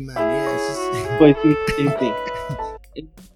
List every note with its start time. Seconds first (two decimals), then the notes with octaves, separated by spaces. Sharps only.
0.16 E4 G#4 E5
0.47 C#5
0.77 F#4
1.07 G#4
1.38 A4
1.87 E5
1.98 B4 D#5
2.59 A4 A5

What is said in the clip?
man. Yeah, just, but it's the same thing. It-